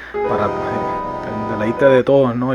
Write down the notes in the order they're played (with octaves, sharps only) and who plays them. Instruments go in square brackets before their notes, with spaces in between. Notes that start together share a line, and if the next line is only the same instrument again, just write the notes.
[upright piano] G#4
[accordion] F2 C3 G3 B3 D#4 [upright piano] B4
[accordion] F2 C3 G3 B3 D#4
[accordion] C3 G3 B3 D#4 [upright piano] B4